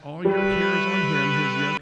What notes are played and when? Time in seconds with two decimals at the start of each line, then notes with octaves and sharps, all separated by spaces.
0.25 G3 A3 E4 B4